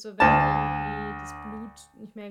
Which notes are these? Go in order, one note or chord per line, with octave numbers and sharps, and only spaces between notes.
D2 A5